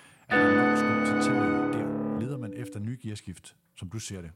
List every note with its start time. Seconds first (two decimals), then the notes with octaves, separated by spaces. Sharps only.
0.32 D2 A2 D4 B4 D#5 F#5 A6